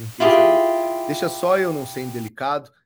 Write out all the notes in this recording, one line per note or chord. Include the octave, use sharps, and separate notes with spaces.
E4 F4 G4 G#4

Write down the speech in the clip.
enriquecedor. Deixa só eu não ser indelicado